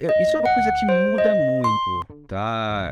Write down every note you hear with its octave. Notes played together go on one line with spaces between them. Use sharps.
D#5
F#5
C5
D#5
C6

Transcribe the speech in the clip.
Isso é uma coisa que muda muito, tá?